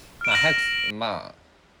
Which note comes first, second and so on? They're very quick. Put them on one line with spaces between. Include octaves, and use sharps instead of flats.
F6 D7 E7 F#7 A#6